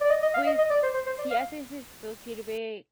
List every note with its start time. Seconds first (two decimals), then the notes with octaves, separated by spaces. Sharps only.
0.01 D5
0.09 D#5
0.22 D#5
0.34 F5
0.46 D#5
0.58 D#5
0.70 D5
0.83 C5
0.94 C5
1.06 C5
1.18 D5
1.30 F5